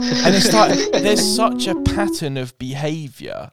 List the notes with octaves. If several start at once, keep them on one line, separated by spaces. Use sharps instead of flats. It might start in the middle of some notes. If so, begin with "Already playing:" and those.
Already playing: B3 C#5
E4
C#4 F#4
G#4
C#4 C#5
B3 C#5
G#3 F#4
B3
E4
C#4
E4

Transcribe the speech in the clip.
and it's like there's such a pattern of behavior.